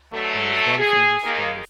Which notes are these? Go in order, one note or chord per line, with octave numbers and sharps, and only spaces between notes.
B2 D3 F#3 A3
G#4
D#2 D#3 A#3